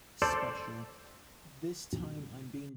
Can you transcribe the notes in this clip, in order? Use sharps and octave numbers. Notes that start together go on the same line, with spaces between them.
A4 C5 D5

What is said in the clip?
special. This time I'm being